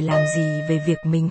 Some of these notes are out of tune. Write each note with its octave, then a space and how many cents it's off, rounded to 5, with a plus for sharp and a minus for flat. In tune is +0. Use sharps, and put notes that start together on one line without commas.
D#5 -20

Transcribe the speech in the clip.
làm gì về việc mình